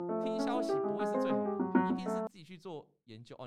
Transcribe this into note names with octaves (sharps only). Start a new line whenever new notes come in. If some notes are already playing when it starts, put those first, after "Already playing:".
Already playing: F3
A3
A3
C#4
E4
G4
G#3
G#3
C4
G#3
G4
F#3
F#3
F#3
A3